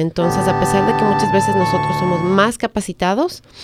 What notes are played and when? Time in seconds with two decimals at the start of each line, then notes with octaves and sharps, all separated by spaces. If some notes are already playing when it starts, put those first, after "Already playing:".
0.20 A1 D3 B3 G4 A5
1.60 D2 C#6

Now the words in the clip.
Entonces, a pesar de que muchas veces nosotros somos más capacitados,